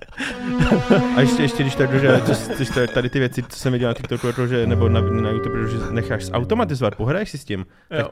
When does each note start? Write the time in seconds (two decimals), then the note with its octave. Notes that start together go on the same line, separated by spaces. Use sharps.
0.19 B3
0.90 A#3
1.54 C#4
1.94 A2
2.37 G#6
4.63 F#2 G4